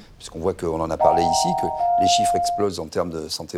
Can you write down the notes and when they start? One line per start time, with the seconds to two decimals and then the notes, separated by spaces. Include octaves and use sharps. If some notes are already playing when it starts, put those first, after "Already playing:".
1.00 D#5 E5 F#5 G5 A#5
1.79 F5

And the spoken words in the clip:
Puisqu'on voit qu'on en a parlé ici, que les chiffres explosent en termes de santé